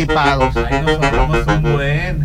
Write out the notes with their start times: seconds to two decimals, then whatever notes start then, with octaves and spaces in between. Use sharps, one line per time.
0.09 D#3
0.24 C#3
0.40 C3
0.56 A#2
0.71 C#3
0.87 D#3
1.02 C#3
1.12 A#2
1.18 C3
1.33 A#2
1.48 G#2
1.64 A#2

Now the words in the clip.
equipados. Ahí nos ahorramos un buen.